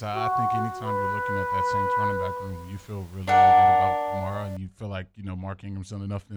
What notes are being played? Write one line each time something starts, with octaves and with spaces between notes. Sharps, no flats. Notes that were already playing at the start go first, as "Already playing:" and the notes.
F#4
B4
D4 A#4 F#5